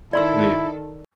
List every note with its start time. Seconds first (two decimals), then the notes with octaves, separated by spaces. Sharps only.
0.13 D#3 E4 A4 D5 C6 E6